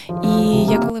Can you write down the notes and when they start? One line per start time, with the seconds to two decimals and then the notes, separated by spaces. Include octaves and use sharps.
0.09 F3
0.24 F3
0.38 F3
0.53 C3
0.68 A#3